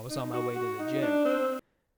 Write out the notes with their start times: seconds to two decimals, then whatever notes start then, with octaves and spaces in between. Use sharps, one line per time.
0.10 D#4
0.34 F#4
0.56 F#4
0.79 D#4
1.02 D4
1.25 C4